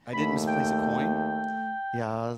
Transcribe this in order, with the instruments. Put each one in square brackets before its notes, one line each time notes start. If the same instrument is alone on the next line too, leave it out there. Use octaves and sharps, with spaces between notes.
[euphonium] D#2 [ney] A3 [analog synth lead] B5
[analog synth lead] G5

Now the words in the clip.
I didn't misplace a coin. Já